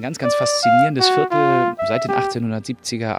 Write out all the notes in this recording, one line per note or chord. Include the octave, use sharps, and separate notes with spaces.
D5
F5
F#4
F4
E5
G4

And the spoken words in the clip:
ganz, ganz faszinierendes Viertel seit den 1870er,